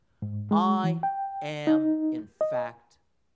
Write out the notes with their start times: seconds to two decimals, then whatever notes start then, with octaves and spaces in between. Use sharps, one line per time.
0.22 G#2
0.51 G#3
0.84 E3
1.03 G5
1.67 D#4
2.41 D#5